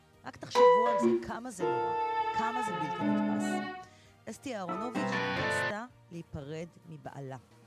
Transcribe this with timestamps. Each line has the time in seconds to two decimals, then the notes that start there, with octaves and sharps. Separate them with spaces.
0.55 B4 B5
0.86 D5
0.99 A#3 F4
1.59 D#4 F4 A4 A#4
2.67 F3
2.99 C3 G#3 D4
3.40 F#4
4.69 E4 A4 D#6
4.95 B2 G3 C4 E4 B4 A#5
5.13 F#2 B4 F#5 G5 A5 B5 C#6
5.36 G1 F4 A4 C5 D5 D#5 F#6